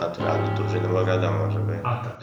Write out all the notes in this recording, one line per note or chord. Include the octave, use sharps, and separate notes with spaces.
G#2 C#4 G4